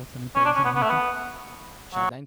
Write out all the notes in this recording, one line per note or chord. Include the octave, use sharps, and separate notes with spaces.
C#4
D4
C#4
B3
B3
A3
B3
F#3